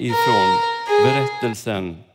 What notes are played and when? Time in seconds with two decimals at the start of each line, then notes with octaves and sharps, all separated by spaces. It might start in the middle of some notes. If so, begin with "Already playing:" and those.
0.10 A#4
0.87 G#4